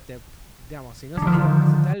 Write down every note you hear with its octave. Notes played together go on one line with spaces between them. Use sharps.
D3 D#3 F3